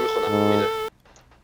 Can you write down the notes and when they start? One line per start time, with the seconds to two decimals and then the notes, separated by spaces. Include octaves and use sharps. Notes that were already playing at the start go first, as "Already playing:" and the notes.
Already playing: A4
0.28 G#2